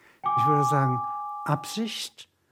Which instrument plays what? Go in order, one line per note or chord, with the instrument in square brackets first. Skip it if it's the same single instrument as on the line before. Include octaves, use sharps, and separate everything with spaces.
[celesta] G5 G#5 D6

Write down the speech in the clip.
Ich würde sagen, Absicht